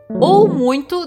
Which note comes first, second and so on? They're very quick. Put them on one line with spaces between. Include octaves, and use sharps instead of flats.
A3 F#3 E3 C4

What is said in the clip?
ou muito,